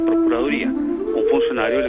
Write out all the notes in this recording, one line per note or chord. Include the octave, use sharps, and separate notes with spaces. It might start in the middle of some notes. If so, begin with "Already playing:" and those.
Already playing: E4
A#3
C4
D4
F4
G4
A4
A#4
C5
D5